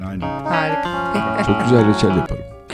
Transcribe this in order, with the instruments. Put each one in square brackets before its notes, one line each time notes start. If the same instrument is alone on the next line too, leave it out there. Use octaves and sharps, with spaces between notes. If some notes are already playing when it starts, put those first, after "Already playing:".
[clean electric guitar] C#3 [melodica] D#4
[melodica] D#4
[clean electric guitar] C#4
[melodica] D4
[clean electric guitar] F3
[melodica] C#4
[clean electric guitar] A2
A2
F#3
E3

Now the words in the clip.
aynen. Harika. Harika. Çok güzel reçel yaparım.